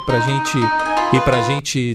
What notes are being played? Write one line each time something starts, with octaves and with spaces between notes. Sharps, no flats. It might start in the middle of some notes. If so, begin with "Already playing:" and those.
Already playing: C6
D#4
D#4
D#5
D#4
D#5
G#5
F4 B5
B4
F4